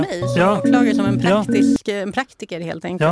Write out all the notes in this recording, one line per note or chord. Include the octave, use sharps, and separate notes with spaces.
B2 C#5
A#3 C#4
B2
A#3 C#4